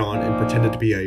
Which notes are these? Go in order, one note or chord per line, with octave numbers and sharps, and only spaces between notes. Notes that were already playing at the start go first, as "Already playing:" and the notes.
A#2 F3 A#3 D#4